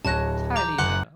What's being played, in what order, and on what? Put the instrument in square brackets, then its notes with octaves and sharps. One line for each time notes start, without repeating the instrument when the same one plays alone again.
[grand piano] D1 C#5 A#6 [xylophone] A5 F#6
[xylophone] A#5 D6 G6
[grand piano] F#1 [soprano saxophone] F#5 [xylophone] C6 D6 F#6